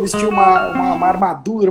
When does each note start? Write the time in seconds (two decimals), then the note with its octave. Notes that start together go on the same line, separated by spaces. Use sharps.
0.14 G#3
0.31 F#4
0.56 F6
0.75 C4
0.95 E4